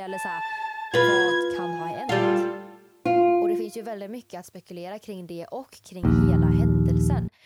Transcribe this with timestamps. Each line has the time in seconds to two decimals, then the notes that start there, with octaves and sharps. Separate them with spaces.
0.11 A5
0.94 F4 B4 G#6
1.55 G#5
2.09 G3 F4 A4
3.05 F4
6.03 A#1 D#2